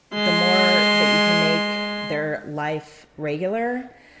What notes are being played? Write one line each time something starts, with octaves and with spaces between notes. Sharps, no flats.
G#3 C6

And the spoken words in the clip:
the more that you can make their life regular